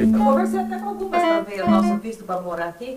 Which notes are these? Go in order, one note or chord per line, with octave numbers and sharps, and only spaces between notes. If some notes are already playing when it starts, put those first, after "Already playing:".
Already playing: A3
G#4
F4
E4
F4
G#3 E4
F4